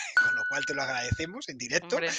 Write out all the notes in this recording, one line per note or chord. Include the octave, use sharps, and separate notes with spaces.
F#6